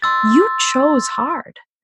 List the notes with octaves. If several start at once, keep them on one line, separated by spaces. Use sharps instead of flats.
C6 E6 A6